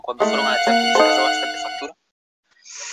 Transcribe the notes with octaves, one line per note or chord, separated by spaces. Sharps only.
G#3 A3 E4 F5 F#5 F#6
A#3
D#4 A4 C5